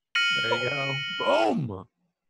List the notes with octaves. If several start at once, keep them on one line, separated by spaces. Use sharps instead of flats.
F6 A#6 C#7 D#7 F#7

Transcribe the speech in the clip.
There you go. Boom.